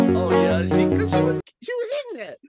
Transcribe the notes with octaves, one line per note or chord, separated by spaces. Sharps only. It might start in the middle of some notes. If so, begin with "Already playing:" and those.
Already playing: F#3 A#3 C#4
F#2
F#3 A#3 C#4
F#2
D#3 F#3
F#2
D#3 F#3